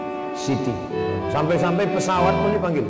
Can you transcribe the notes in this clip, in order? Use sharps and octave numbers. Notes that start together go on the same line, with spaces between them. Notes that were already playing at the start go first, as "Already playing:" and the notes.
Already playing: D4 F#4
G2 E3 F#4 A4
E4 G4
D4 F#4
D4 F#4
E2 D3 E4 G4